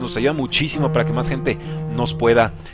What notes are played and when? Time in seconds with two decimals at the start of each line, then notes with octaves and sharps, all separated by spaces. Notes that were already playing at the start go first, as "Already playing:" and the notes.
Already playing: F3
0.71 D#3
1.16 F3
1.61 D#3
2.05 F2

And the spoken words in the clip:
Nos ayuda muchísimo para que más gente nos pueda